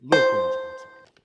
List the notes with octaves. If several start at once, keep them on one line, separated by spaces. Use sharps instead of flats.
C5